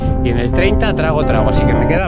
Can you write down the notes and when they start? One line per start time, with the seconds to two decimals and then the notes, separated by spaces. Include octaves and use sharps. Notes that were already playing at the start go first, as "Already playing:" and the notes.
Already playing: D2 C4
0.18 C3
0.53 C3
0.87 D2
1.22 D2 C4
1.39 D4
1.56 D2 D4
1.74 D#4